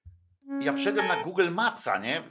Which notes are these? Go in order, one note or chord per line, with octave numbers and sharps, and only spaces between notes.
C#4
A4 A#4 G#5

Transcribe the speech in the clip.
ja wszedłem na Google Mapsa, nie?